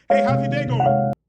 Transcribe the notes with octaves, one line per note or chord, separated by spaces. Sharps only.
G#3 C#5 F5
C3
D#3
C3
F#5
G#3 C#5 F5